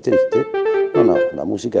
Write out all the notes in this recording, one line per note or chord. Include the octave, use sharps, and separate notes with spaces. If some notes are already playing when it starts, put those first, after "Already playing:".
C5
A4
G4
A4
G4
F4 A4
C5